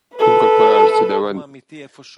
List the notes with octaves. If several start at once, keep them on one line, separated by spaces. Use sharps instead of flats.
A4 B4